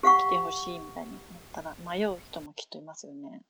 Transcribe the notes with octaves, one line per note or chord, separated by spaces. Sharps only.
G4 F5 F#5 C#6